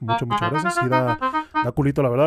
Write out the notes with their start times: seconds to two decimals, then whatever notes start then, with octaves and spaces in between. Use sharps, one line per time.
0.09 A#3
0.30 G#3
0.42 F3
0.54 D#4
0.64 F4
0.76 F4
0.92 D#4
1.07 D#4
1.22 C4
1.34 D#4
1.55 D#4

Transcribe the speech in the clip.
Muchas, muchas gracias. Sí, da, da culito, la verdad.